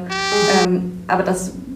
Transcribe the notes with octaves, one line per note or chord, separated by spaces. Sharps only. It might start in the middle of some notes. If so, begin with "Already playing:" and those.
G4
G#3 G#4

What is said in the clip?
Mhm. Ähm, aber das